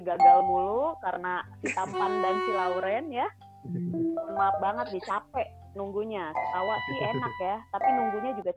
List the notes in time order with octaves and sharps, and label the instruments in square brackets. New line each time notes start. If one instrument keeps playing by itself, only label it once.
[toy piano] G5
[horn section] F#4
[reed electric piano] F3
E4
E5
G5
D#5
[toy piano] F5 F#5 A5 [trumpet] B5
[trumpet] G4 [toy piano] F5 G5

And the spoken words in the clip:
gagal mulu karena si Tampan dan si Lauren ya. Mohon maaf banget nih, capek nunggunya. Ketawa sih enak ya, tapi nunggunya juga